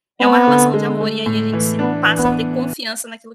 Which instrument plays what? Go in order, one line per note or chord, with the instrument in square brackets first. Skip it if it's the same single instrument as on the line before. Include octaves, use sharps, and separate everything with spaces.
[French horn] B3 [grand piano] C4
[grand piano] D3
G#3
A3
A2
E3
[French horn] B3 [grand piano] D4
[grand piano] E3
[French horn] B3
[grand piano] B3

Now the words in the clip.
é uma relação de amor, e aí a gente se passa a ter confiança naquilo